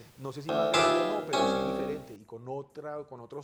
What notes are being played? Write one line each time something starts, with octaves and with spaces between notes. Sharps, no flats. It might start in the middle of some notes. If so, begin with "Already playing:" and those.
D2
D#2 F4 G#4 B4 E5 D6
C2 C#4 G#5